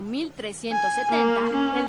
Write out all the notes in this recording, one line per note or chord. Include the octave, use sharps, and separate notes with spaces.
G#5
A#3
C#4